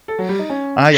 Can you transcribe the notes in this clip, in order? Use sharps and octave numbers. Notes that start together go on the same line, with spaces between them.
A4
F#3
G3
D#4
C#4